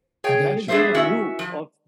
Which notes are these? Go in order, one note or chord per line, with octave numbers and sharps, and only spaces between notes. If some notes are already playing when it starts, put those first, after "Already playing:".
G#4 C#5 G5
B3 D4 G#4 A4 C5 E5
D#3 C#4 E4 F#4 E5
F3